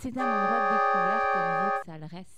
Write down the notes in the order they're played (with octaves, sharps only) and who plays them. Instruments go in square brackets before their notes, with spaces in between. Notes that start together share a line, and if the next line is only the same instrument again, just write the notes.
[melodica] G#4 C#5 D5 G5